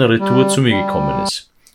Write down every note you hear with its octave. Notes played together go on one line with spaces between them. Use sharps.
G3
G3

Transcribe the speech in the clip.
Retour zu mir gekommen ist.